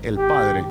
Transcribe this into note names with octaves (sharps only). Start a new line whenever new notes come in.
G4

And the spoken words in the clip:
el padre,